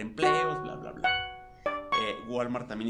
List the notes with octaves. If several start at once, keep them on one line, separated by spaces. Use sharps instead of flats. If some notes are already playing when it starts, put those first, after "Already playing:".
F#4
F#5
D5
C#6